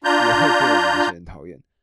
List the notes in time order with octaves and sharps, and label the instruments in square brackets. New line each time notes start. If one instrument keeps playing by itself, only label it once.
[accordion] D4 F4 A#5 G6